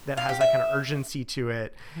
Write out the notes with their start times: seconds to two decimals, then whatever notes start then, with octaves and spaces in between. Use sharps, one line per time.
0.17 F5
0.29 G4
0.41 E5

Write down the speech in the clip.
that has that kind of urgency to it,